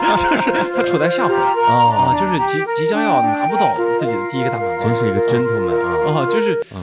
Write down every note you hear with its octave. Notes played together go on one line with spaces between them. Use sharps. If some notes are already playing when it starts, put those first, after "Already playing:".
Already playing: F4 A#5
C5
F4
C5
F4
C6
G4 A#5
A#4
D4
D4
G4
A#4
D4 G5
D4
A#4
F4
D#5
A#4 F5
F4
A#4
F4
A#4
F4
A#4
F4
A#4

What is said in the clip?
就是他处在下风哦啊，就是即即将要拿不到自己的第一个大满贯，真是一个 gentleman 啊。啊，就是